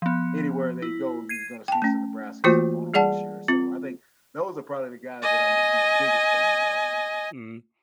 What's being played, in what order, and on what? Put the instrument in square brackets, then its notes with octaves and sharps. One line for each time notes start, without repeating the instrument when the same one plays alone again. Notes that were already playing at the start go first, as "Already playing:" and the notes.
[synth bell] F3 B3
E4
G#6 C7 D#7
[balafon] G5 A5
A3 C#4
E3 A3 A#3 F4 F#4 C5
G3 G#4 D5 F#5 A5
C4 F4
[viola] D#5 G#5